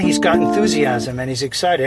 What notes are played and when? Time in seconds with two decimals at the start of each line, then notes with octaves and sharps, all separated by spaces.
0.03 A3 D4
0.33 A3 F4
0.64 A3 F4